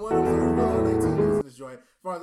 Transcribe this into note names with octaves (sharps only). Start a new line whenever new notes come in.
E2 F#4 A4
E2
E2
A3 F#4 A4
A2
A3
D#2
G#3